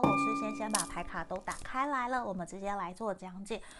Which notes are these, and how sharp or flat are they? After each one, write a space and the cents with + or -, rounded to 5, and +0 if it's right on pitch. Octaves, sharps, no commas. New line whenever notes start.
D6 +30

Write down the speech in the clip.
我是先先把牌卡都打开来了，我们直接来做讲解。